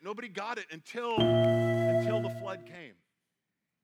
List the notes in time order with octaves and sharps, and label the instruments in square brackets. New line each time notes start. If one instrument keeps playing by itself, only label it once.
[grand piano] A#2 G7 [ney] E5